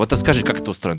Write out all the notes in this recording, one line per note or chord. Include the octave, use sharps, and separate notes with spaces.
G2 G3 B3
G2
E2
A3 D4